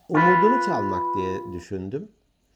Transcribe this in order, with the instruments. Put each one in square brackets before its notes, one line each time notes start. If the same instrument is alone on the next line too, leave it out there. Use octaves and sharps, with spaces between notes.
[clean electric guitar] F4 B4